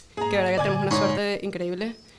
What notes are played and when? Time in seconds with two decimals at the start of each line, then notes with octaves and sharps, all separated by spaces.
0.17 G#2 A#3 G#4 A#5
0.57 A#2 D3 D5 G#5 D6 G#6
0.91 G#2 C#5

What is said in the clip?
que, verdad que tenemos una suerte increíble